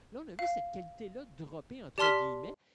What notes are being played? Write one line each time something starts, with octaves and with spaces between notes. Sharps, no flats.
F5
G4 D5 A5 C6 F6 B6